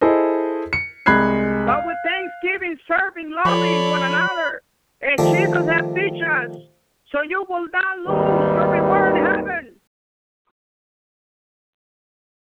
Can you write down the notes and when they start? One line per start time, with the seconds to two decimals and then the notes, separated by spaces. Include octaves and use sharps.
0.01 E4 G#4 A4 C5 D#5
0.73 C#7
1.06 C2 G#3 B5 F#6 G#6 C7
1.68 F5
3.45 F3 A4 C#5 D5 B5
5.18 D#3 F3 G3 A3
8.08 G#1 D#2 D#3 G3 B4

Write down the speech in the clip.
but with thanksgiving, serving, loving one another, as Jesus has teach us, so you will not lose your reward in heaven.